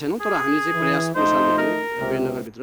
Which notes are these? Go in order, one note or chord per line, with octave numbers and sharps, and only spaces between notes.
G#4
E3
F3 A3 D#4 C5
A#4
C#2 C3